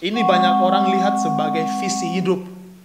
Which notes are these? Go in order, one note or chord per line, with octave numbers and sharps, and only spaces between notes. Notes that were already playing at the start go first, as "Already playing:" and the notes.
G#3 C4 F#5 C#6